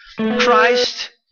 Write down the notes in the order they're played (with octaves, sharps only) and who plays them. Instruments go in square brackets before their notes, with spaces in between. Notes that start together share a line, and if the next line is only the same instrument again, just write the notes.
[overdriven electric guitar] A3
B3